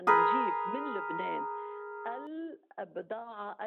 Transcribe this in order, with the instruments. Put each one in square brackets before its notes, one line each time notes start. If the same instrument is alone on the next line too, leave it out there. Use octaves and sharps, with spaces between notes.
[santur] G#4 A#4 B4